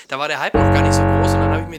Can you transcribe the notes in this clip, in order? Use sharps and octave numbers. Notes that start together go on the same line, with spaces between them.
F#1